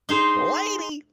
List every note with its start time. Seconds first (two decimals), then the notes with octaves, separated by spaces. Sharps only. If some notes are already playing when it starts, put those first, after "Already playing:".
0.09 D#4 G#4 C5